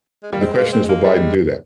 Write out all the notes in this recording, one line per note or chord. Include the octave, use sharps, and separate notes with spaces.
G#3
G3 A#3
G#3 C4
C4
A#3
C4
G#3
A#3
G3 G#3